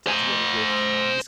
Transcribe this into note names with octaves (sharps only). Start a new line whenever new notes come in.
C5 G#5